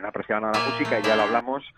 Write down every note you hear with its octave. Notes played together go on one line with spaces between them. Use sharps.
A#2 A#3 F4 E5 G#5
A3
G#3 D4 E4 E5 F5 G5
G4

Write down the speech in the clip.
no apreciaban nada la música y ya lo hablamos.